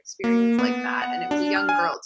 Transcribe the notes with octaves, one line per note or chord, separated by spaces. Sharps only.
A#3
B3
F#5
D4
F6
G#5